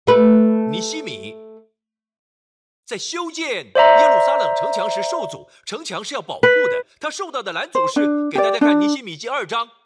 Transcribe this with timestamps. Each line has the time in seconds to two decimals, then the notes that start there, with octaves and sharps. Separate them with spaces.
0.07 A3 B4
3.75 C5 D5 E5 A#5
6.43 B4
7.75 C5
7.96 D4
8.35 G4 D5
8.61 D4